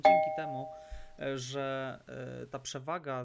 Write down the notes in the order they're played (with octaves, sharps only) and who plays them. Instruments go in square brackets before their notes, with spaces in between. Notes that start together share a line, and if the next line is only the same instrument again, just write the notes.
[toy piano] D#5 G5